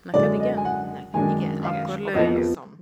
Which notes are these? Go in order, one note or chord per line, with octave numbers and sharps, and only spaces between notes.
F#2 D3 G#3 D5
D#5
G#5
F#5
F#2 D#3 G#3 D4 G#5
F5
F2 F3 B3 D#5